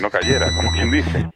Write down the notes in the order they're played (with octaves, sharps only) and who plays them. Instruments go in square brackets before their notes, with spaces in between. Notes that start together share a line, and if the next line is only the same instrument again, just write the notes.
[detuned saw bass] E2 [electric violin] B6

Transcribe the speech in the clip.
no cayera, como quien dice.